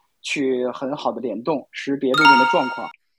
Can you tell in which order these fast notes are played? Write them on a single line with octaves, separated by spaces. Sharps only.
D#6 F6 C#7 A#5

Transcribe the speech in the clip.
去很好的联动，识别路面的状况。